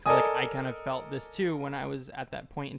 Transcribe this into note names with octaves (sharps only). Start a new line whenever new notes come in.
A4 A#4 D5 D#5 G#5 D#6